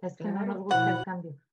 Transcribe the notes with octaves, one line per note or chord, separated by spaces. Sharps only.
B2 F3 E4 F#5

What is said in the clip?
Es que no nos gusta el cambio.